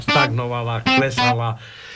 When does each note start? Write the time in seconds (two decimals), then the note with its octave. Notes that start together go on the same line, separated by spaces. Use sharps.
0.09 D4
0.87 C4
1.18 B3